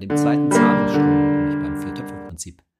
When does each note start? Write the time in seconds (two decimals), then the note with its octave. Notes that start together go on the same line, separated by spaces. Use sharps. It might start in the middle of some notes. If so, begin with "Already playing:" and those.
0.10 D3
0.51 G3 A#3
0.94 D3